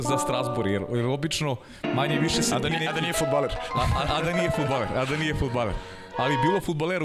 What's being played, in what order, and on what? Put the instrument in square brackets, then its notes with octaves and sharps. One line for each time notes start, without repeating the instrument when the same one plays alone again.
[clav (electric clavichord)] F#3 D4
[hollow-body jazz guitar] D#3 A3 D4 F4
D#3 F3 A#3 B3
F#2 G3 A#3
[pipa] G#5
G#4
E5
B3
C6
C#4
F4
E5
A4
G#4
[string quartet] F#2 A#5
[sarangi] B4 [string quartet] A#5 C#6 G#6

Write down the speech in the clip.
za Strasbourg, jer, jer obično manje više se... A da, nije, neki... a da nije futbaler. A, a, a da nije futbaler, a da nije futbaler. Ali bilo futbalera